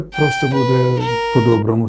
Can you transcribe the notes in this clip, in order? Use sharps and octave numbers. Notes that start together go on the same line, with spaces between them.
G5
B4
A#4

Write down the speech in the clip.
просто буде по-доброму